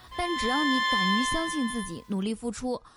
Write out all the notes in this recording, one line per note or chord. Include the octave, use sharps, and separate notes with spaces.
C6 A6